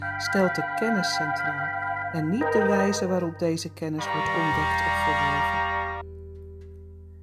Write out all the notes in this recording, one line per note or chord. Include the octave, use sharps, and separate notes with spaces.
F5 G5 B5
A#4 B4 D#5 G5 A#5
G3 D5 F5 A#5 C#6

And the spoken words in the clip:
stelt de kennis centraal en niet de wijze waarop deze kennis wordt ontdekt of verworven.